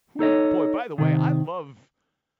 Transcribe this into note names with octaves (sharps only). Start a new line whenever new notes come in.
D#4 A4 C#5 D#5
C3 D#3